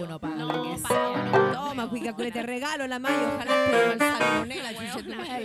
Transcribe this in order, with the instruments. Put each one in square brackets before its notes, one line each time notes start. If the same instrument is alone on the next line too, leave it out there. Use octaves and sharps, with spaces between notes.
[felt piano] D#3
[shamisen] F3 B3
[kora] B3 [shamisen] B4 [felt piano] C#5 D#5
[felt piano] G2 B2
[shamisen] A#3 F5 A5 [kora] C4 G4
[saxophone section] D3 C#4 D4
C4 D5
E3 F3 A#3
D4
B2 D#3 D#4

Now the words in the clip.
uno paga no, lo que pago sea. nomás, weón. Toma, cuica, te regalo la mayo. Ojalá te dé mal salmonela, chucha tu madre.